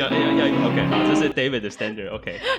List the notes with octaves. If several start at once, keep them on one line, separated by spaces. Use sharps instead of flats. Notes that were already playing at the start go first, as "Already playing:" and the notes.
C3 A#3 C#4 E4
F2 C#3 B3 C#4
C#3 F3
D#4 F4 G4 G#4 D#5